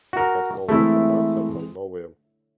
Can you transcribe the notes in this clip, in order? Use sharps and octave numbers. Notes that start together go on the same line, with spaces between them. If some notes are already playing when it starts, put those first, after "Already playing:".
F#4 A#4
E3 G#3 A3 C4 E4